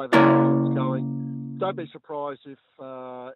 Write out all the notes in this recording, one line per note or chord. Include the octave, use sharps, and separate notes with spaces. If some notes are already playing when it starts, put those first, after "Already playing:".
C#3 A#3 E4 A#4 C#5 D5